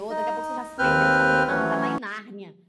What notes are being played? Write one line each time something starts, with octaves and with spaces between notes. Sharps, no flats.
D#4 D#5
D#2 C4 B4 F6 G6
E3 F#3 A3 C#4 C#5